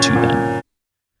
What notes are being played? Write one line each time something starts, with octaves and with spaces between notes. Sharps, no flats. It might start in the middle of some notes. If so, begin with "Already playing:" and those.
Already playing: A#2 C#4
A#2